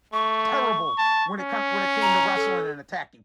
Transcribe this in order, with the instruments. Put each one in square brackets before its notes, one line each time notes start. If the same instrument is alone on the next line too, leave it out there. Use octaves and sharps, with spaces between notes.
[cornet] A3 [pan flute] C#6
[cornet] A5
C#4
[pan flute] A#5
A4